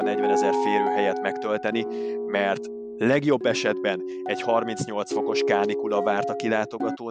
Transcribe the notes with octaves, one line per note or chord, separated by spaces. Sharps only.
C4 F4 G#4 F#5
G#5
A#5
G#5
F#5
A#3 F4 G#4
C#4 F#4
F#5
C#4 F4 G#4
F5
C#4 F4 F#5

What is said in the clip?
40 ezer férőhelyet megtölteni, mert legjobb esetben egy 38 fokos kánikula várt a kilátogató